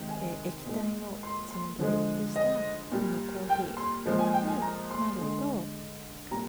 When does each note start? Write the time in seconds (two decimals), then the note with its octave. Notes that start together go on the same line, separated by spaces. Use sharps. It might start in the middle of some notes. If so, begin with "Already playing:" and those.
Already playing: C3 D#3 G#3
0.09 G#5
0.66 A#2 G#3
1.23 C6
1.51 C6
1.79 D3 F3 G#3
2.36 D#5
2.92 A#2 G3
3.49 G5
3.77 C6
4.06 A#2 F3 G#3
4.19 G#5
4.33 G5
4.48 G#5
4.62 A#5
4.91 C6
5.18 D3 G#3
6.31 A#2 G3 A#5